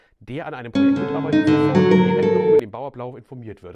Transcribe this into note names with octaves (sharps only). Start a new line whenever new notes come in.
C#4
D3
D#4
D3
F#3
A#4
A4